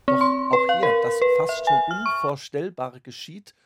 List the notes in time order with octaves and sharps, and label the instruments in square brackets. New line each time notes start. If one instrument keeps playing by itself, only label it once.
[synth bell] C4
C6
B4
F5
A#4
B4
E5
G#5
F6
C#6